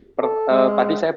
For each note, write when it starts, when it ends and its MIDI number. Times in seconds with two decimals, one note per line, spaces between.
0.21 0.48 69
0.51 0.99 56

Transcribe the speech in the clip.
Per, uh, tadi saya